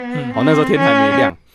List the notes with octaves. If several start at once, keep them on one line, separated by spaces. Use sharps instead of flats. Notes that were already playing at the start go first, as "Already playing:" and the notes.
Already playing: B3
C4
C#4